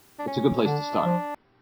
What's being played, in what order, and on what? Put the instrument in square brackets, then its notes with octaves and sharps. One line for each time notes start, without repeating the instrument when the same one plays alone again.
[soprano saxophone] D4
C#4
[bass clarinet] D3 [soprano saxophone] D4
[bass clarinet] F3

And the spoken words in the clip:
it's a good place to start?